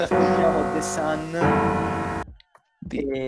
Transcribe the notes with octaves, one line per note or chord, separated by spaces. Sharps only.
G1 G2 F#3 B3
F#1 E2 D3 G3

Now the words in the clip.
ascoltiamo The Sun e